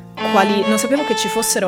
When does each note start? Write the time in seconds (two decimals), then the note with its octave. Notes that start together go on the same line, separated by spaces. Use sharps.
0.17 A3
0.63 C#5
0.95 A4